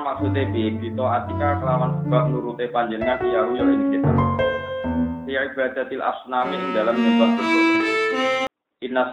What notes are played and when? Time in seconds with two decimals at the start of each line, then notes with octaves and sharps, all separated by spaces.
0.17 G2 D4
0.52 A3
0.90 G#2
1.23 F#2 E4
1.64 D3 F3
2.05 D3 D4
3.01 E5
3.21 F#4
3.59 C#4
4.04 F#1
4.18 C6
4.39 C5
4.84 E2
6.42 F#3
6.94 A#3
7.40 E4
7.84 A4
8.14 C4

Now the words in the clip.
maksudnya bi bito atika kelawan sebab nurute panjenengan iyahu yo ing setan. Ya ibadatil asnami ing dalam nyembah berhala. Inna